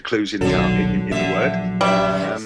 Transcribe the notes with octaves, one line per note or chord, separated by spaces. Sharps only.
D#1 B1 D3 F#3 A4
A#1 D3 E5
F#2 G3 E5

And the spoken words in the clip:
clues in the art in, in the word. Yes.